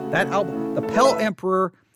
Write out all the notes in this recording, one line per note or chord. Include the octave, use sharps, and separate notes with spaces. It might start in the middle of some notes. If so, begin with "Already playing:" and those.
Already playing: C#3 A3 F#4
C#3 A3
C#3 E3 A3
C#3 E3 A3 A4
B4
E5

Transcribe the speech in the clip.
That album, The Pale Emperor